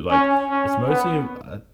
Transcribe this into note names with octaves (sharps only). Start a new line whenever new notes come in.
C#4
C#4
B3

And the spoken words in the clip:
Like it's mostly, uh,